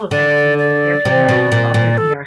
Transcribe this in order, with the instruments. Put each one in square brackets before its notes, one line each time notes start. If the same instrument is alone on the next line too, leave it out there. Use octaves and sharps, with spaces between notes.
[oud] D3 [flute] D5
[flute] D5
[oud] C3
B2
A#2
A#2
[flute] A4